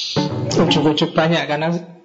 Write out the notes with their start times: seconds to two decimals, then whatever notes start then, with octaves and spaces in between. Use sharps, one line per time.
0.16 D3 F#3 D4
0.29 D2 G#2 B2
0.50 G2 B2 D3 D#3
0.67 G#1 F3 C#4 D4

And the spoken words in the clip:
Ujuk-ujuk banyak Karena